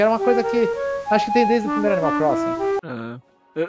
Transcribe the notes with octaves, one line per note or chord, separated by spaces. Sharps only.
G4
A#4
C#5
G#5
G#5
D4
C#5
D4
E4
G4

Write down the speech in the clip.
era uma coisa que Acho que tem desde o primeiro Animal Crossing. É.